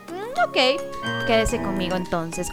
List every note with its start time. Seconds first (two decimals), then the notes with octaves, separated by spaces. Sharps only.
0.53 C#5
1.01 A#2 G6
1.50 E2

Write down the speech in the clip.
Mm, ok, quédese conmigo entonces.